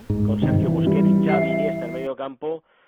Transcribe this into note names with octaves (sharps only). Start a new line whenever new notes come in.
G#2
G2 C3 D#3
E3
G3
E5 C7